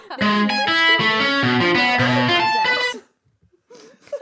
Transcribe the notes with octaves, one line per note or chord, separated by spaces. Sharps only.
G#3
G#5
E4
A3
C#4
B2
F3
B3
B2
F4
A5
B4